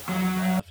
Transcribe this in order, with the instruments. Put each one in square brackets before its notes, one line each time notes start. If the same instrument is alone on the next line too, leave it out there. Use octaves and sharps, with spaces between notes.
[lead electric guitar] F#3